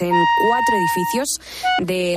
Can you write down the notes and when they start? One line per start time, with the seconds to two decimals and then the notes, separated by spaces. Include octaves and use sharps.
0.11 A#5
1.63 F#5